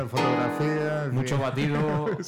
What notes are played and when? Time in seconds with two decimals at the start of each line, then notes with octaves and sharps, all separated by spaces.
0.16 E3 G#3 B3 D4 G#4 A#4